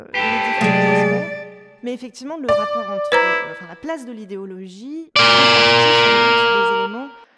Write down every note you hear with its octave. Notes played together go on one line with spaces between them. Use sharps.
G4 A4 B4
C3 F#3 G#3 A3 G#4 D5
D5
E4 B4 C5 A#5
A#4 D5